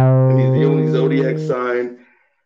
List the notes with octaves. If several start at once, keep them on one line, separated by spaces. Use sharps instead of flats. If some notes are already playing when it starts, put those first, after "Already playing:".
Already playing: C3
D#3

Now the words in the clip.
And he's the only zodiac sign